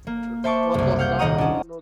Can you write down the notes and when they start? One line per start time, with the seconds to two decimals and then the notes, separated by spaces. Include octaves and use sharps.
0.07 A#3
0.44 C5 E5 A5 C#6 D6
0.74 F#1 C2
0.99 F5 F#5 F6 G6
1.19 D#1 D#5 F#5 A#5 D#6
1.38 C#4 D4